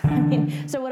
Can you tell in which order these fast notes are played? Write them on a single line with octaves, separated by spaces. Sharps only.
D3 E3 D4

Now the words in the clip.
I mean, so what?